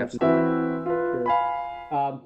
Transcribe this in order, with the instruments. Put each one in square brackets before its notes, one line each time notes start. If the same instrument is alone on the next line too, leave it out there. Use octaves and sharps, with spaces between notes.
[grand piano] E3 C4 E4 F#4 B4 E5
F4 B4
F5 G#5 B5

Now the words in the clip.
absolutely. for sure. Um,